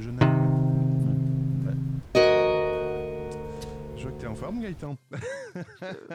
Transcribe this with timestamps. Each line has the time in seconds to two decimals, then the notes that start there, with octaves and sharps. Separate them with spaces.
0.21 C3 D#3
2.15 D2 F#4 A#4 D#5